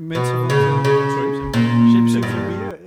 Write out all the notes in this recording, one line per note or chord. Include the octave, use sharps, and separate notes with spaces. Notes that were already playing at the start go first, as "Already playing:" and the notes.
B2
C#3
C#3
A#2
G2